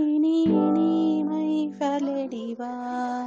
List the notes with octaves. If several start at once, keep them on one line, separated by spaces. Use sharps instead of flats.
G3 B3 A4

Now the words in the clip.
நீ நீ மை ஃபலடி வா